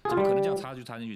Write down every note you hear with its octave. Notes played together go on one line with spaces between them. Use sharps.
G#4
F4
G3